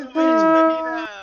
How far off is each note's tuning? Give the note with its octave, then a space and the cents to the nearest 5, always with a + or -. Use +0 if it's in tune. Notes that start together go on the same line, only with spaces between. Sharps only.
E4 -35